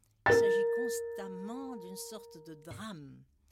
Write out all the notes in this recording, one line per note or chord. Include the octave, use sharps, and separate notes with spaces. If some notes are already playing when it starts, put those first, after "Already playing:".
A#4 A6